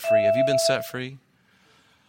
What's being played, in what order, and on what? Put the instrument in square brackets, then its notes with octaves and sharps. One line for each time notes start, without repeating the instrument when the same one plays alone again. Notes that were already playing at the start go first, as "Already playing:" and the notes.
[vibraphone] E5